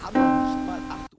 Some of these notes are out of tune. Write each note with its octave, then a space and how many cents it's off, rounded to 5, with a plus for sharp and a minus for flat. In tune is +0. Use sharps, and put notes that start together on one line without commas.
C4 +0 D#4 -35